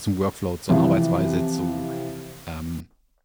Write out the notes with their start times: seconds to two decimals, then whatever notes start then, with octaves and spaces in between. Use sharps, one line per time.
0.69 C3 E3 F3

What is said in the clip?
Zum Workflow, zur Arbeitsweise, zu, ähm,